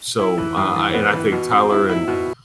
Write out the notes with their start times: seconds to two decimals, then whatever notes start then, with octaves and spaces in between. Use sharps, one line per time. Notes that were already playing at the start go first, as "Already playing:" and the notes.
0.19 E4
0.38 E3
0.56 G2
0.76 E3
0.94 B3
1.13 E3
1.32 B2
1.51 C4
1.70 E4
1.89 E4
2.08 B2